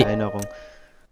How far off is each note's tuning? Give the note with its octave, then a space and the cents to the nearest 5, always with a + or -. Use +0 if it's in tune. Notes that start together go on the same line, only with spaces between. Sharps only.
D#5 -30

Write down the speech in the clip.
in Erinnerung.